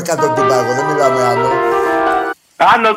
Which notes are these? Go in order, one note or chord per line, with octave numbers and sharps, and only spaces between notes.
D#4
G4
B5
E5
A#4
F4
G4
E4
F#5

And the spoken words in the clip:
κάτω τούμπα, εγώ δεν μιλάω με άνω. Άνω